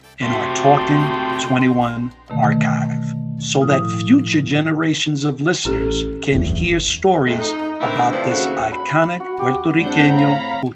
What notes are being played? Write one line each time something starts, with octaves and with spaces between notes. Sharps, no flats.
C3 A3 F#4 G5 C6
B2 D3 D#3 A3
A2 F3 E4 D#6 F6
A1 C#4 G4 A4
D1 G1 E2
F2 G#3 A3
D#4
D3 A3 C4 E4 A#4 B4
A2 C3 E3 F3 D4 F4
D#2 C#3 A3 F#4
B5
F#4
G4
A2 C4 D4 G#4 F#5 G6
C#5 F5 A#5 B5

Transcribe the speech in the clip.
in our Talking 21 archive so that future generations of listeners can hear stories about this iconic Puerto Rican who